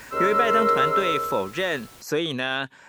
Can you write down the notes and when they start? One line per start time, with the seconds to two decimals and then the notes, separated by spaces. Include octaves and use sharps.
0.12 D#2 C#3 A#4 D#5 C6 E6